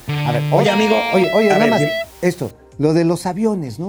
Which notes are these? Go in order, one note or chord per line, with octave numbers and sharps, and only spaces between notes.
D3
F5 A#5
E5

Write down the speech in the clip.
A ver, Oye, amigo, Oye, oye, nada ver, más, dime. esto, lo de los aviones, ¿no?